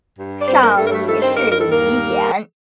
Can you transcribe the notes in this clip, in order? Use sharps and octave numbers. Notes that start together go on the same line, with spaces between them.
G2
D5
G3 C4 C5
A#3 A#4
G2 A3 A4
A#4
A3 A4
D#3 A3 A4
C4 C5
G2 A#3 A#4
A#4
A4
D#2
A#3 A#4
G3